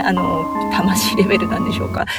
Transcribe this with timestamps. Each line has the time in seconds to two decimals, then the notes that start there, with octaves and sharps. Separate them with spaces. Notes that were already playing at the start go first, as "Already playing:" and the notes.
Already playing: C#4
0.17 D#4 C6
0.55 G#3 A5
0.92 A2 C6
1.12 C#6
1.31 A2 D#6
1.50 C#6
1.68 F#2